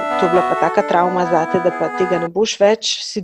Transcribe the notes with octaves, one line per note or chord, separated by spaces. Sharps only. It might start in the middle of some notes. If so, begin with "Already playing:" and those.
Already playing: D4 E5
B3
F#4
A4
D4
B3
E4
B3
G#4
B3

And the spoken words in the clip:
to je bila pa taka travma za te, da pa tega ne boš več si